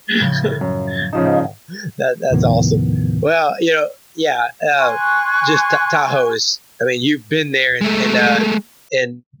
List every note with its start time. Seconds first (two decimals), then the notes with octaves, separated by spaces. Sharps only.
0.20 A2 C#3 F3
0.61 F#2
1.13 C#3 F3 D#4 E7
2.30 D#2 A2 C3 D#3 F3 B3
4.78 G#5 C6 C#6 F#6
7.81 G#3 A3